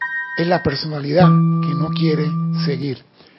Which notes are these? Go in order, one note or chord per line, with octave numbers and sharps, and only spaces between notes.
B5 G6 A#6
E3 D6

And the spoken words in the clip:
es la personalidad que no quiere seguir.